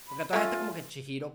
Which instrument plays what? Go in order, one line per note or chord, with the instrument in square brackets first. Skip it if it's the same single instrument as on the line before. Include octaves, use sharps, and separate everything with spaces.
[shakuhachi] B5
[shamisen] A3 C#4 [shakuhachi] F4